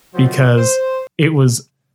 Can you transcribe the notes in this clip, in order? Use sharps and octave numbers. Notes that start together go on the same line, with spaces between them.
D#3 F3 F#3 C4 C5
C5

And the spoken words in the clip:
because it was